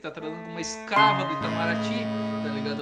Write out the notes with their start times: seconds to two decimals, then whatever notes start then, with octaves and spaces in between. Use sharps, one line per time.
0.20 A3
0.96 C#3 D#5 C6
1.41 A2 D#5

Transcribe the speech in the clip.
tá trabalhando com uma escrava do Itamaraty, tá ligado?